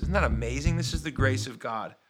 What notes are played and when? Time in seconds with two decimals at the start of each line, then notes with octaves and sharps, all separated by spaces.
0.02 D2
0.31 B1
0.66 B2
0.94 C4
1.19 G#2